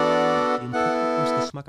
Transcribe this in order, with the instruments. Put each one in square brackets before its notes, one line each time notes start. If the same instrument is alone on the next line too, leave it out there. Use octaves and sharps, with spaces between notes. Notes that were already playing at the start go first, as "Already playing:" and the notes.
Already playing: [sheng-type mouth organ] B3 D4 F#4 A4 D5
B3 E4 A4 F#5